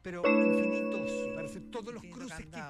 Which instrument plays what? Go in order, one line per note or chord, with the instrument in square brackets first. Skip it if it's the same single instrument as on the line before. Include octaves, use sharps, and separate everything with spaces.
[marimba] A3 D4 E4 [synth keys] B4 C#5 E7